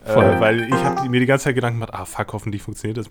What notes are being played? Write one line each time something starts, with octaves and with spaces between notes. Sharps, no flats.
F3 C4 G4 A#4 G5
G5
G#5
G5
F3 C4 G4 A#4 C5
G#4
G4